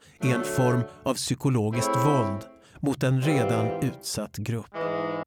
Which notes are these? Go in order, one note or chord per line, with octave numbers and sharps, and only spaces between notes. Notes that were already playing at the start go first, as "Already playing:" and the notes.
D3 F#3 A3
A3 C4 E4 G#4 C#5
G#2 E3 G3 C4 F4
G#2 E3 G#3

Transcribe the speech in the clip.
är en form av psykologiskt våld mot en redan utsatt grupp.